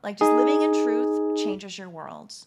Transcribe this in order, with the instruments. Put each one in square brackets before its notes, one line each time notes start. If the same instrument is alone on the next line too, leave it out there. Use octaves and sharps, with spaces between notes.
[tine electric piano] D#4 G#4